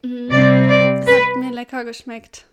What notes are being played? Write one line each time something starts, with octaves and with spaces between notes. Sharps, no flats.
C3 G3 C4 D5
D5
B4